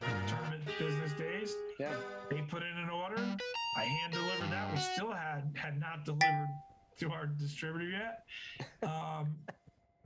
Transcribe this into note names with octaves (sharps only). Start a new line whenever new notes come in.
A2 A#4
G#3 G4 G#4
G3 B3
G3
B4
A#5
A#4
G2
F#4
G5 A6 B6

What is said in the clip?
tournament business days. Yeah. They put in an order. I hand delivered that. We still had had not delivered to our distributor yet. Um,